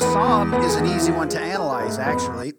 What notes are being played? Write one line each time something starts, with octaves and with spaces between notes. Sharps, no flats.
E2 B3 B4
E2
E2 B3 B4
A4
G#3 G#4
E2
F4
E4
F3 G#3 F4
G#3
G#3 G#4
B4
G#2 A3 A4
F2 B3 B4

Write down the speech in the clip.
psalm is an easy one to analyze, actually.